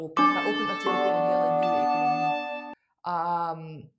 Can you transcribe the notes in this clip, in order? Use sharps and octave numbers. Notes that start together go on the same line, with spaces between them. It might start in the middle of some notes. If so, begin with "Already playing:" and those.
D4 A4 D6
B3 D4 G4
A5